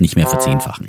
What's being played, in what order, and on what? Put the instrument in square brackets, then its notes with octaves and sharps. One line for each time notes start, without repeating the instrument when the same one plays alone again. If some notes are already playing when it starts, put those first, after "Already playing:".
[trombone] C3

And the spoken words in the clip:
nicht mehr verzehnfachen.